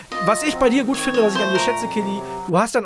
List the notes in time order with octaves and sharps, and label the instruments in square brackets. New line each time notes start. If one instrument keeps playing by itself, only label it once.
[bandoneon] F4 [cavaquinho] D#5
[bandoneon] F#3
C4
D#3
[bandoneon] C4 [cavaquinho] C#5
[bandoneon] F3 [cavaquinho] C#5
[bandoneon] A3 [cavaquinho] C5
[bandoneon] A#2 [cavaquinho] A#4
[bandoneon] F2
C3
F#3